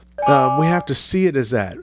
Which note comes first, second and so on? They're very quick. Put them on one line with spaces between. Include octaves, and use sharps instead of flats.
D5 G#5 D6